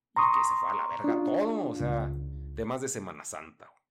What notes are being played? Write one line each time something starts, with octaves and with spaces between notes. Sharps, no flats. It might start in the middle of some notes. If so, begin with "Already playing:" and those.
A#5 C6 C#6 D#6
D4 F4
C#2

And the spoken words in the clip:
Y que se fue a la verga todo, o sea, temas de Semana Santa,